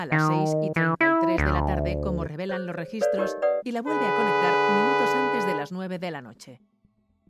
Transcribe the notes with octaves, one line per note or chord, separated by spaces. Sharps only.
D#3
E3
E4
D2
G#4 C5 C#5
A4 B4 C#5 D5 F5
D#4 G4 A#4 C#5 D#5
B4 D5 F#5 D#6
D3 G#4 B4